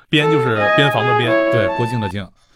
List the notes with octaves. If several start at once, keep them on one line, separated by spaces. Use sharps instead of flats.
A4
D#5 G#5
G#4
E4 C#5
A5